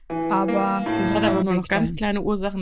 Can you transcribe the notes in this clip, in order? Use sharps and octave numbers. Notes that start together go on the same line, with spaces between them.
E3
A#3
A2
E4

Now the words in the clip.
Aber das hat aber nur noch ganz kleine Ursachen.